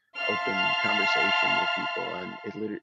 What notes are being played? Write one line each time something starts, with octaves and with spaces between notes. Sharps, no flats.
E5 F5 A5 C6 F6